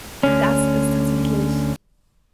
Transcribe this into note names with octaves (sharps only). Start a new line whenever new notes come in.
D2 D3 C#4